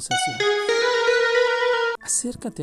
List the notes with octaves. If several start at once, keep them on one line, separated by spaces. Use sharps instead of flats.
F#5
G#4
A#4
B4
A#4
B4
A#4
B4
A#4
B4
A#4